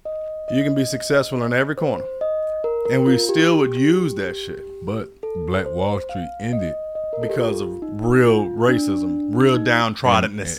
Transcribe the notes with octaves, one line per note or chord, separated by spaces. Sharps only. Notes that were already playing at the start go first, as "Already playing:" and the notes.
D#5
D#5
C5
D#5
A#4
A#4
F4
G4
A4
C5
F5
D#5
D#5
A#4
A4
G4
F4
D#4
F4
D4
D#4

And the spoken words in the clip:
you can be successful in every corner. And we still would use that shit But Black Wall Street ended. Because of real racism, real And, downtroddenness.